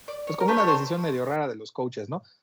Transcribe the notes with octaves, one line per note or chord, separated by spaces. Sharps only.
D5
C#5
A#4
A3 D4 G4 B4
C#5
C5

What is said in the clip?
pues como una decisión medio rara de los coaches, ¿no?